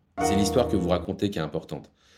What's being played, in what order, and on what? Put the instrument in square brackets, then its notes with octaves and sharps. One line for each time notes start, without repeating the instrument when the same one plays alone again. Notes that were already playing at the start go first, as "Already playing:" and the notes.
[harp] E2 C#6 [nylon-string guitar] D4 A#4 D#5 [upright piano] F5 F#5